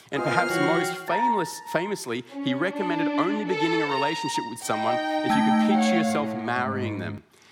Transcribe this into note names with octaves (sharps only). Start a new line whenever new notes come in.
A#3 B3 F4 C5 D#5 G#5 F6 C7
E3 F3 F#4 C#5 G5
A5 A#5
C#4
D4
A4
A#5
D#4 G5
A3 G#6
C#5 F5 F#5
A2
G#2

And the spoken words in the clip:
And perhaps most famous, famously, he recommended only beginning a relationship with someone if you could picture yourself marrying them